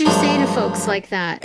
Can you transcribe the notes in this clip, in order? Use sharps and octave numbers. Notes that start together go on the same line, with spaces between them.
G2 F3 F#3 G#3 A#3